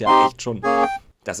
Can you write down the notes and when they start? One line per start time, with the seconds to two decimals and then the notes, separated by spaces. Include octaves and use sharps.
0.06 C4 D#4 G4 C6
0.63 A#3 C#4 G#4 G#5
0.82 G5